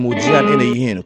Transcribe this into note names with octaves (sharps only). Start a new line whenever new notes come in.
D4
A3
D4
G#4
G#3